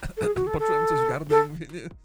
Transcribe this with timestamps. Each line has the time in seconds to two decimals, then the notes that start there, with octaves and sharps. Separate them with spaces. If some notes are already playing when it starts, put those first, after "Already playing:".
0.17 A4
0.23 G#4
0.35 F#4
0.47 A4
0.59 A4
1.30 A4